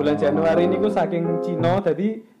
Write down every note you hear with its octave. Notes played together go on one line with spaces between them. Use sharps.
G3
C4 F4 G#4
G3
C4 F4 G#4
B2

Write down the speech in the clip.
Bulan Januari niku saking Cina dadi